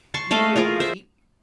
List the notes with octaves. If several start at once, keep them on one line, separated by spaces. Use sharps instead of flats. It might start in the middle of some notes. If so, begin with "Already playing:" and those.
A5 C6 C#6
A3 A4 D#5 F5
F4 G#4 A#4
C5 E5